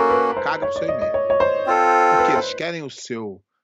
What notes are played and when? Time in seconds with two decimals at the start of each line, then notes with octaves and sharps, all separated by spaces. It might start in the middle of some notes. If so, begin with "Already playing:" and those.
Already playing: A#3 C#4 F#4 A4 A#4
0.10 B4
0.37 C5
0.62 C#5
0.76 D5
0.88 D#5
1.01 D#5
1.14 C#5
1.30 C#5
1.40 C5
1.66 C4 F4 A4
2.19 B4
2.36 C5